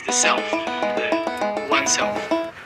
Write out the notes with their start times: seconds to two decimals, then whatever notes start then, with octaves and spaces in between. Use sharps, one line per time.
0.08 B3
0.23 G#3
0.38 A4
0.53 E4
0.67 B3
0.82 G#3
0.97 A4
1.12 E4
1.27 B3
1.41 G#3
1.57 A4
1.71 E4
1.86 B3
2.02 G#3
2.16 A4
2.31 E4